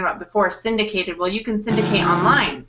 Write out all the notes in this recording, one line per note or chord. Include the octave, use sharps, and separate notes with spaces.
D2 F3